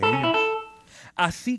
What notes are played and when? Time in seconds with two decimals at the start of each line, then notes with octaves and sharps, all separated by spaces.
0.02 A4
0.13 C#4
0.24 E4
0.34 A4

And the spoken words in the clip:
ellos. Así